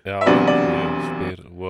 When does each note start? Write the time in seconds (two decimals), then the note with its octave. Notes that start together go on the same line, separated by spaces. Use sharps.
0.21 E5
0.26 E1 D2 C3 F#3 B3 D5
0.47 D5